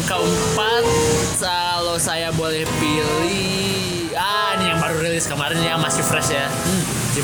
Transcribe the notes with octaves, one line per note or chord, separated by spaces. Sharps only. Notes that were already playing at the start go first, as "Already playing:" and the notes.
D#3 A4
G3 B3 F#4
A#4
C#4 C5 A#5
C#6
C#2 B2 D#3 B3 D#4 C6
F#4 C#5 F5
G#4 A4 E5 G#5
D#5
B3 C4 G#4 E5